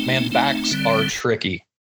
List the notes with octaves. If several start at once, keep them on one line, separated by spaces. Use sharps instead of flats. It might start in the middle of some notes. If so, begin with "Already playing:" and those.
Already playing: A3 C4 D#4
A3 C4 D#4
D3 G3 C4